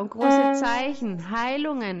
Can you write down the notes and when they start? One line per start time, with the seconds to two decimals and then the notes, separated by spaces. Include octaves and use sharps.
0.22 C#4